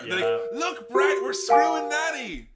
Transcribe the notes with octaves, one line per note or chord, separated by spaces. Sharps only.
A#4 E5
F#4 G4
A#4 F5 G#5 D6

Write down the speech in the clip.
They're Yeah. like, look, Bret, we're screwing Natty!